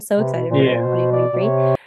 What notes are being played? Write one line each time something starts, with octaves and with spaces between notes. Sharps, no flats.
C3 B4
B2
A#2 C5
B2
A#2
B2
D5
B2
C3 C#5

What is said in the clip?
so excited for Yeah. 2023